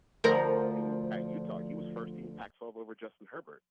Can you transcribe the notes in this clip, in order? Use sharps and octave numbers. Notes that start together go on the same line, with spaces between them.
D2 F3 A#4